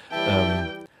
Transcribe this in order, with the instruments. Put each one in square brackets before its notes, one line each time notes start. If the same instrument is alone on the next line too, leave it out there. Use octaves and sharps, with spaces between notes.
[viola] E3 G3 [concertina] E5 A5 [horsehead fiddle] G5